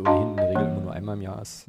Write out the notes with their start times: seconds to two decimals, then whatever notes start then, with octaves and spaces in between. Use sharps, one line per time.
0.05 D4 F#4 D#5 F5 A5 C6
0.38 D#5
0.55 E3 A#3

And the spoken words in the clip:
ohnehin in der Regel immer nur einmal im Jahr ist.